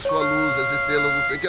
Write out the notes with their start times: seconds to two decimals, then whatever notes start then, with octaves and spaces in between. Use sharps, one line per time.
0.05 C#5 C#6
0.21 F5
0.97 F5
1.29 B6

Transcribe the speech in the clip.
sua luz, as estrelas não sei o que